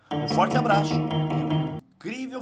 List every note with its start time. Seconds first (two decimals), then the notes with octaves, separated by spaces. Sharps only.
0.11 D3
0.31 D2
0.51 D#2
0.71 D#3
0.91 D#2
1.11 D#3
1.31 D#2
1.51 D#3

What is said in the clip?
Um forte abraço e um incrível